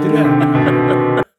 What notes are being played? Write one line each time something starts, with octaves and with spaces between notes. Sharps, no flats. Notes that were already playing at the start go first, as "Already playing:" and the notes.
Already playing: D3 D#3
C3
B2